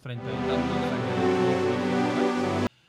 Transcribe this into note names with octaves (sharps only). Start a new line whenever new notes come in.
E2 C3 G3 B3
G2 F#3 C4 F#4 A4
F#3 B3 D4 G4
G2 D3 F#3 B3 E4